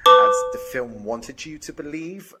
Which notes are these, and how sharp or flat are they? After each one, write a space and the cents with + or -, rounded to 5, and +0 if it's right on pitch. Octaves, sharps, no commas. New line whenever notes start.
B4 +35 A5 +0 D6 +0